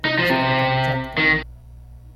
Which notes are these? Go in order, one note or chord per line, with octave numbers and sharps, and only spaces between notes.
D#4
F3
C3
D#3